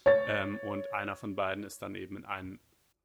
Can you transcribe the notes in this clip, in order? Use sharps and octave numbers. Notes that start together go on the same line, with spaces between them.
C#5 A6